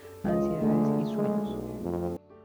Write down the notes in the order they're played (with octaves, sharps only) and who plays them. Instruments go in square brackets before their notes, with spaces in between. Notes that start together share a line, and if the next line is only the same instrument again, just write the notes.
[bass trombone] C#2 [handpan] G#3 F4 D#5
[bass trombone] D3 [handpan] A3 G#4
[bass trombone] G#3
B1
F2